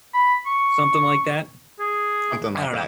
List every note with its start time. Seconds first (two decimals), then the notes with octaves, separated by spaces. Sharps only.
0.14 B5
0.46 C#6
1.79 G#4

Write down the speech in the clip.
something like that. Something like I don't that.